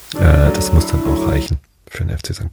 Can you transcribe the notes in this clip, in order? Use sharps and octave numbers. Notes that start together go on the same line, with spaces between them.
D3 D4
F#3 A3 C#4
D3 E4
F#3 A3 C#4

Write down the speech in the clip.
Äh, das muss dann auch reichen für den FC St.